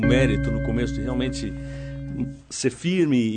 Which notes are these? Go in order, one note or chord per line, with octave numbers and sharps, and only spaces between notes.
A#1 C#3 C#4 C#5 G6 C7